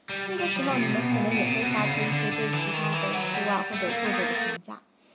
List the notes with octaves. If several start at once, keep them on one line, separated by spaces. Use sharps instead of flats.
G3
G3
F3
C3
B2
A#2
B2
C3
B2
C#3
D3
D3
D3
E3
D#3
E3
F#3
G3
A3
A#3
B3
A3
A#3
A3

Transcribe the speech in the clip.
那个时候你们可能也会发出一些对其他的书啊或者作者的评价。